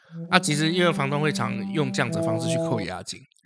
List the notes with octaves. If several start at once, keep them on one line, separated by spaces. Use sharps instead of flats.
E3
F#3
G3
E3
E3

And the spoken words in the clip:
啊，其实因为房东会常用这样子的方式去扣押金。